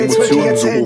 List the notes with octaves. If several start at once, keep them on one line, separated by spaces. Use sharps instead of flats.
C5
A4
C#5
A4
D5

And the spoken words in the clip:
die jetzt wirklich Emotionen so erzählen,